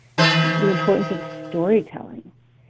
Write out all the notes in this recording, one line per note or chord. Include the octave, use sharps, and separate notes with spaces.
D#3 B4 C5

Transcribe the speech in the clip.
uh, the importance of storytelling.